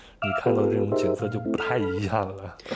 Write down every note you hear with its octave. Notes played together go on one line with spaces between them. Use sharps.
E5 F5 D6 E6 F6
B3 F4 G4 A4 B4
D#4 G4 G#4 A#4 C5 E5
A#2 F5
A3 C4 E4
A4 B5 F6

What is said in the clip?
你看到的这种景色就不太一样了。